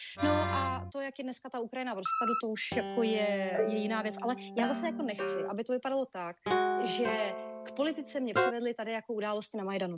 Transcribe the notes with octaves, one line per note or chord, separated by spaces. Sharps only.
F#2 G3 F4
E6
G3
A4 C#5 E5
A#3 E5 G5
G4 C#5
G#3 F#4
A3 C5
F#4 C5 F5